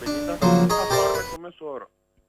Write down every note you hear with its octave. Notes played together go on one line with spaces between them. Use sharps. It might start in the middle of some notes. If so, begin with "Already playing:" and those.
D4
C#3 F3 F#3 A#3
G#4 C#5 D#5 A#5
G4 A4 A#4 C5 D5 E5
B4